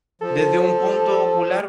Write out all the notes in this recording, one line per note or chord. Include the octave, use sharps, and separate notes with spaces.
F3 A4